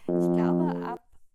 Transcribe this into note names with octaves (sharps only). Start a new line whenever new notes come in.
F2